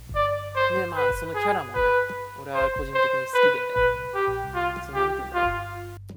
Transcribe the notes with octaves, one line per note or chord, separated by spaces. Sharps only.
D5
C5
B4
G#4
B4
C5
C5
B4
B4
G4
F4
G4
F4